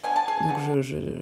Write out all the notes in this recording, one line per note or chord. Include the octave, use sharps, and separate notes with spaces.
D3 F3 B3 G#5
A5
G#4 G#5
D3 F3 B3